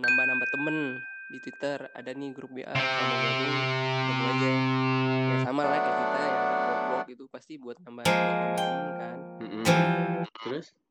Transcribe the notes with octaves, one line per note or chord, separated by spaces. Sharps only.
G6 D#7
C3 C4
F#3 A3 B3 D4 D5 F#5
F3 G#3 A#3
G5
E3 F3 G3